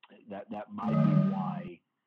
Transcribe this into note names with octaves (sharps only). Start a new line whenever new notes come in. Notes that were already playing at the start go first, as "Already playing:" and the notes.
A3
D#3
F#3
G3
D#3